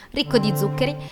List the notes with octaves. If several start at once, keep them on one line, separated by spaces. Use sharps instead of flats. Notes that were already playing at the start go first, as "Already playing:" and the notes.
D3 C4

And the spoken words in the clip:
ricco di zuccheri,